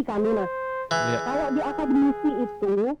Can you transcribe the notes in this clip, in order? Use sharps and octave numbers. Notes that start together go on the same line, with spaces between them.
C5
E3 G#4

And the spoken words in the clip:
kami mas, Ya. kalau di akademisi itu